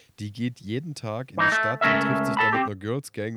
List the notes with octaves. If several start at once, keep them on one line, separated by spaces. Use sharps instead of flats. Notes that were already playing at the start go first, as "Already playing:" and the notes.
E3 D#4
A3
C#2 A3 C#4 A#4 E5
A4 A5 B5
C4 G4